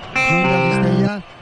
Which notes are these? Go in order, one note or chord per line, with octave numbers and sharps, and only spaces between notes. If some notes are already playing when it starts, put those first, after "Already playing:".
C4
C3
C2